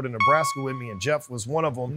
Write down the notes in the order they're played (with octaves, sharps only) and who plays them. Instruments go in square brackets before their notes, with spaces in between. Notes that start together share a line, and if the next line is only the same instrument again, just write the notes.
[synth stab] C#6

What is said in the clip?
to Nebraska with me, and Jeff was one of them.